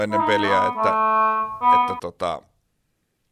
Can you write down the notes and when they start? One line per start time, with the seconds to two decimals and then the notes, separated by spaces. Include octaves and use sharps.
0.10 E4
0.19 D#4
0.43 A3
0.48 B3
0.77 A3
1.61 B3
1.83 B3